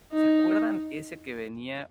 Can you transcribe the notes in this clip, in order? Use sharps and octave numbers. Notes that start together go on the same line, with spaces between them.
D#4